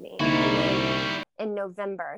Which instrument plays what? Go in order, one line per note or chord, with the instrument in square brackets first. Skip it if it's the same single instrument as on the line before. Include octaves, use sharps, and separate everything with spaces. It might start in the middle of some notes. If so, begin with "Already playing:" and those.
[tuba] C2 [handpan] D3 A#3 D#4 [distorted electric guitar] G3 F#4 [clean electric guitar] E4